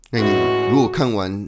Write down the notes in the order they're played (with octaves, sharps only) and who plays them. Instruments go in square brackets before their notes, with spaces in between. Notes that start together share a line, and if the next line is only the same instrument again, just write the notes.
[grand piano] A2 G#3 C#4 E4 B4 [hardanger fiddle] F#4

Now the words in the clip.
那你如果看完